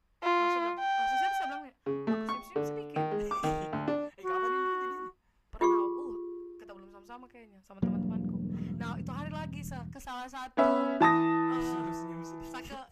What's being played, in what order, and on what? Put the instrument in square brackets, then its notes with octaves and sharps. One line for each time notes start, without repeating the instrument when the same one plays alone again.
[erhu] F4
G5
[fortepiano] C#3
A3
C#6
D3
D#3
G#3
D6
D#3
D2
D4
[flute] F#4
[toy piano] F4 G4 G#4 C#6
[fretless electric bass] E1 G2 F#3 A#3
[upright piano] B3 C#4 E5
E3 A5 D#6 A#6